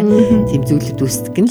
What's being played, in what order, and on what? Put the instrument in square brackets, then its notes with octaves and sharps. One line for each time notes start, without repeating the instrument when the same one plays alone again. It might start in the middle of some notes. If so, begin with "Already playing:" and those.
Already playing: [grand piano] G3
A2 B4
B1
A2
A2
D4
B3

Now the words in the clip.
ээ. Тим зөвлөд үүсдэг гин